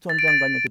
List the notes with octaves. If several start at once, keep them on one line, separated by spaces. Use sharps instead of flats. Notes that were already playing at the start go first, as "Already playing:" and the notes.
A6
D7
A6